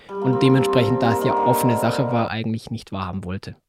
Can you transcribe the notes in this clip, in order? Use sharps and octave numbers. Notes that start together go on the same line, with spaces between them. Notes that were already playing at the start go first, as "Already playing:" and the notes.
G3
A#3
C4
D4
C4
C4
A#3
D#3
D3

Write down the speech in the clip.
und dementsprechend, da es ja offene Sache war, eigentlich nicht wahrhaben wollte.